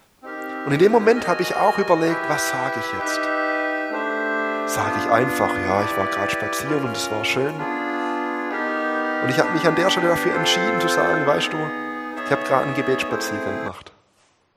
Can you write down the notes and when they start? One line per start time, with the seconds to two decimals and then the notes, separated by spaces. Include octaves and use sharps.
0.22 C4 D#4 G4 A#4
1.15 F#4 A#4 D#5 G#5
2.07 E4 G4 B4 E5 G5
2.98 D#4 G4 B4 E5
3.90 A3 D4 G4 C5 E5
4.82 B3 D4 F4
5.73 E4 G4 B4 D5
6.65 C#4 F4 A#4
7.57 B3 D4 F4 G#4
8.49 B3 D#4 G4 A#4
9.40 B3 D4 G4 B4
10.32 C4 F4 A4 C5
11.24 B3 D#4 G#4
12.15 B3 D#4 G#4 C#5 E5
13.07 A3 C4 E4 G#4 C5